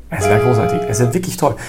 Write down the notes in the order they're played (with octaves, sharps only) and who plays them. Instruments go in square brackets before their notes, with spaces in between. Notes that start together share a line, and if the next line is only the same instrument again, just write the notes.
[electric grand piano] G#4 E5 F5 D7